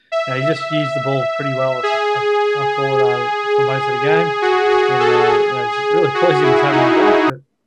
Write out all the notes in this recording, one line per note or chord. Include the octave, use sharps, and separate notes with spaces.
E5
G#4
F#4
G#4
A4
G#4
G#4
F#4
E4
D#4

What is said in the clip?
yeah, he just used the ball pretty well. I thought uh, for most of the game, and uh, you know, it's really pleasing to have him back. But